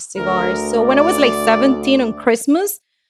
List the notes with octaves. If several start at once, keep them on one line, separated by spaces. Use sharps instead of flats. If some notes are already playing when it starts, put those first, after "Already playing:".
D2 A#4
D5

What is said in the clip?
cigar. So when I was like 17 on Christmas,